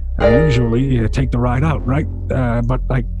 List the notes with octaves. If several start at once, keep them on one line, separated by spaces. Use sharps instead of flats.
G#4 A#4 D5